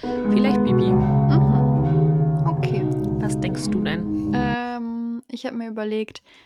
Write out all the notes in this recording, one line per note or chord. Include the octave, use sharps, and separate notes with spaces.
B3
G#3
B3
B2
C#2
C#3
C#2
B3
D#2
G#4
C#3
C#3
B2
D#4
C#2
D#4
B3
G#3
G#2
D#3
C#2